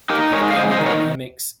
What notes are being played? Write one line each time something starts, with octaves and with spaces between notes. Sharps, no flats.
D#4 G4 A#4
G#3 A#4 C#5
F5
F2 C5 D#5
C5 D#5
D#3
A#4 C#5